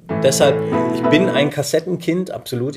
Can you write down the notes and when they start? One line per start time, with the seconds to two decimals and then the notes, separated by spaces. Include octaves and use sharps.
0.09 A2 E3 A3
0.40 A2 E3 A3
0.72 B2 A3 E4 B4 E5
1.03 B2 A3 E4 B4 E5
1.35 B3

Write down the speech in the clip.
deshalb, ich bin ein Kassettenkind, absolut.